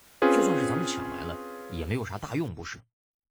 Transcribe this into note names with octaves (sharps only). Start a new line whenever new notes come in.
C4 C#4 F4 G#4 B4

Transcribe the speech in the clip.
就算是咱们抢来了，也没有啥大用，不是？